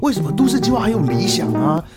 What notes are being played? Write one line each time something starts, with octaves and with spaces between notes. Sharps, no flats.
D#3 G4
G3
F#4
A#3
A#2 G4
A3
A4
A#2
A#2 G4
A3 F#4
A3 D#4
G3 D#4